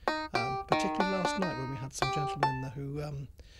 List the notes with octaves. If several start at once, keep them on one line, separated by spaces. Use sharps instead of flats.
D#4
G4
D#3
D4
D4
D#4
G4
A5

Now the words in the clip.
Um, particularly last night when we had some gentlemen in there who um,